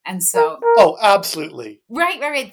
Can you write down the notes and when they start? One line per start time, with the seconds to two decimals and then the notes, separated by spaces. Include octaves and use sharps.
0.35 A#4
0.64 A#4